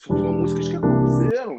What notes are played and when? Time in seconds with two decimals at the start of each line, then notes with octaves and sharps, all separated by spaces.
0.09 E1 E2 E3 G3 D4
0.83 C2 C3 E3 A#3 D4